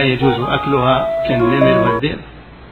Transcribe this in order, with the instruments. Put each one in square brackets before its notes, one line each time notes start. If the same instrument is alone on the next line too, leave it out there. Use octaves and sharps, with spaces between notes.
[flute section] A#4 F#5 G5
G#5 D#6
[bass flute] E5
[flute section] E4 C#5 C#6 [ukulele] F4
[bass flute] F#3 [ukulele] D#5
[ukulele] G#4 A#4 B5